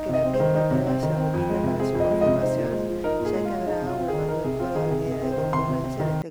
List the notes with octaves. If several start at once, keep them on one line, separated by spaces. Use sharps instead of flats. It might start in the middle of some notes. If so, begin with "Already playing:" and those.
Already playing: D#4
C3 D#5
C4
C5
D#3
D#4
C3
C4
D#3
C4
F2
G#3
C3
C4 G#4
F2
D#5
G#3
C3 D#5
D#4 C5
A#2
G#3
F3
D#4 A#4
A#2
G#4
G#3
F4
F3
D#4 G#4
C3
F4
C4
D#3 G#4
D#4 A#4
C3 G#4
C4 F4
D#3 G#4
C3 G#4
C3
G#4
C4
C5
D#3
C3 C6
C3
C4
D#3